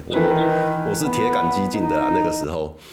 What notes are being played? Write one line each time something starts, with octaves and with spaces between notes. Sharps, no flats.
D#3 E3 B4
B3
D#4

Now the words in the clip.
我我是铁杆激进的啦，那个时候，